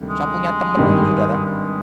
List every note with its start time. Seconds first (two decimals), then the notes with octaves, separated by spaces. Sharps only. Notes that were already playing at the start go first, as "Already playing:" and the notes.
Already playing: D2 C3 D#3 G3
0.08 G#3
0.77 G#1 G2 D#3 G3
1.46 G#3